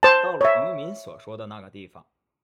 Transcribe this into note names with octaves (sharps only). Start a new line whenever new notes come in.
C5 A5
C#5 E5